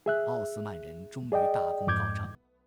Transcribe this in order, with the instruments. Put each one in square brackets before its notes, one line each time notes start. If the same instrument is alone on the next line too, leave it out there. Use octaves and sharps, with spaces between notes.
[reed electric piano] G#4 E5 F#6
G#4 D5 D#5 G5
F2 G#2 D6 G6 G#6